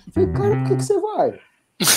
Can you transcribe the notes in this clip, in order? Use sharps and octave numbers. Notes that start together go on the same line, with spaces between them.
G2
E2
C3
A2
C3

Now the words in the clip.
Eu falei, cara, por que, que você vai?